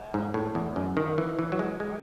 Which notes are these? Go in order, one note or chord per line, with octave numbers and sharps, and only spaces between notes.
G#2
A2
E2
F#2
D#3
E3
E3
F#3
G#3
G#3